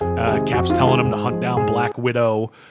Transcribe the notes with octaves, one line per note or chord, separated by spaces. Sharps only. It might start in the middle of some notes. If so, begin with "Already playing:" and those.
F2 G#4
C3 D#3 G#3 G#4
F2 F#4
F4
C3 D#3 G#3
G#4
G#2
F3 G#3
G#2 G#4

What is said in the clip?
Uh, Cap's telling him to hunt down Black Widow,